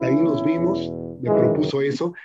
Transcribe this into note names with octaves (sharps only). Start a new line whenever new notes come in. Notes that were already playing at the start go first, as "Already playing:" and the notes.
Already playing: C#2 C#3 E3 C#4 E4
E2 B2
F#2 D#3 E3 G#3